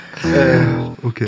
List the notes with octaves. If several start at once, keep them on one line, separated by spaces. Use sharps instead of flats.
E2
E1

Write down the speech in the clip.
Äh, Okay.